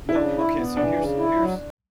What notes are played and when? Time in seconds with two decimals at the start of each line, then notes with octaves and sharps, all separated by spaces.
0.09 E4
0.15 C#3 D4
0.37 E4
0.57 B3
0.77 E3 D4
0.98 C#3
1.18 E4
1.39 F#3